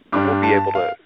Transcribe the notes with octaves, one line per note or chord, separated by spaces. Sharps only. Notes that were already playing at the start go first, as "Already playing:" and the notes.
G2 G3 D4 D6
A5
F5